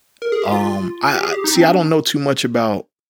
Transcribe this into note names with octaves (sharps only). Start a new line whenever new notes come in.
A#4
G#4
G4
F4
G4
G#4
G4
D#4
C4
D4